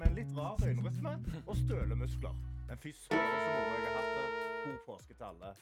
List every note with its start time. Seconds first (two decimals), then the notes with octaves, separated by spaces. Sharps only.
0.05 C#3
0.59 B2
1.27 E3
1.53 B1
1.81 B1
3.11 A3 E4 A#4